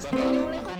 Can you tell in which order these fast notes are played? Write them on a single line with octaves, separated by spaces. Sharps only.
C4 B3 D5 E4 G4